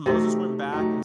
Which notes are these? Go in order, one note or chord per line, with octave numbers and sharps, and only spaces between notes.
C3 F#3 A3 D#4 G4
F#3 A3 D#4 G4